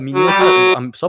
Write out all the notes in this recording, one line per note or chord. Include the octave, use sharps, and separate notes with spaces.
F#3
G3
F#3